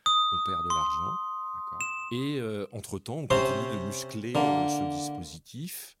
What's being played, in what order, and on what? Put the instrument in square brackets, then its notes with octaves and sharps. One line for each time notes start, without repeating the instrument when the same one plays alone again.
[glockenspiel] D#6
C6
E7
[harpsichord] C3 C#4 C5 C6
D3 A#3